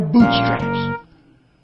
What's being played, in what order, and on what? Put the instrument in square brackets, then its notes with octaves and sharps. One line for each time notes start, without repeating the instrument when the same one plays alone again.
[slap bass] A#1 G3 C#4 [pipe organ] A#2 F5
[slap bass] F#1 A#3 [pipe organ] A#4